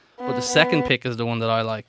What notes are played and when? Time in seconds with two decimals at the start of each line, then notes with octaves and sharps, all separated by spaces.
0.19 B3
0.50 B3